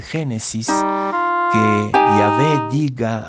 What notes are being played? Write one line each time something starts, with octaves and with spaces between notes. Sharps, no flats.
G3 D#4
F4
D#4 G4 G#5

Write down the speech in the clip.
Génesis que Yahvé diga